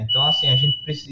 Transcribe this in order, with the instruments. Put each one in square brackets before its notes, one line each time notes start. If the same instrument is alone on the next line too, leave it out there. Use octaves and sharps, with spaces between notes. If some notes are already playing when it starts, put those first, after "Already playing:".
[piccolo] F#7